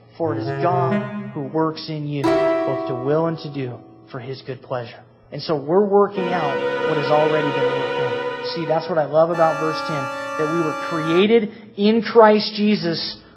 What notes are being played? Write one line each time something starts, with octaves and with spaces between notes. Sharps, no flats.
A2
C#3
C3
G#3
E4 F#4 G4 E5
C#2 B3 A#4 B4
C#4 D5 A5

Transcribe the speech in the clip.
for it is God who works in you, both to will and to do for his good pleasure. And so we're working out what has already been worked in. See, that's what I love about verse 10 that we were created in Christ Jesus